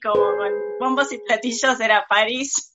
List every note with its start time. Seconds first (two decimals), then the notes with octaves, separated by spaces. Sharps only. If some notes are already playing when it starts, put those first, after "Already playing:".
0.15 G#4 B4 C5